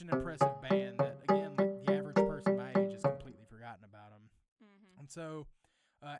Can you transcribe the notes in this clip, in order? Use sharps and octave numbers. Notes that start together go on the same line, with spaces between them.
C3
C#3 G#4
G3
C#3
G3 G#4
G3
G3
G3 A#4
G3
G3
C#3